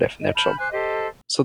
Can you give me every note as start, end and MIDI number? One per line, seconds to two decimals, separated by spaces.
0.22 0.33 75
0.36 0.57 81
0.36 0.57 83
0.36 0.57 89
0.36 0.57 91
0.58 0.71 72
0.58 0.71 80
0.58 0.71 86
0.58 0.71 90
0.73 1.06 67
0.73 1.06 69
0.73 1.06 72
0.73 1.06 75